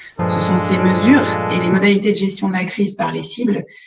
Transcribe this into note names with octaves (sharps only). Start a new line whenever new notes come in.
G2 A#2 F3 G#3 D4 A4